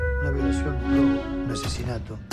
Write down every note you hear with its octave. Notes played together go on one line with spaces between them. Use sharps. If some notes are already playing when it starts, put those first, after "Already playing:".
Already playing: B4
C#4 F#4
C#4
E4
F#4
G#4